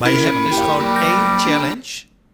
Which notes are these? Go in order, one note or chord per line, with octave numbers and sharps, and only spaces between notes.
A#3 C#4 E4 A#4 B5
G4 A#4
F#3 G3 A#3
G6 A#6 D7
D4